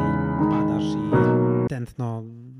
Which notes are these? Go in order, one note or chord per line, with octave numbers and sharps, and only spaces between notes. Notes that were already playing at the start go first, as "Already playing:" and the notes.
Already playing: E2 C#3 G#3 D#4 B5
D#3 G#3 D#4
B2 F#3 A#3 D#4